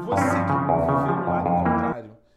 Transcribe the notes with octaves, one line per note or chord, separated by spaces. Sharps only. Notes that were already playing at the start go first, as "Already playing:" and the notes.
Already playing: F3
G2
C#4
C4
F3
C#3
E2
C#3
F3
F2
F2
E3 A#3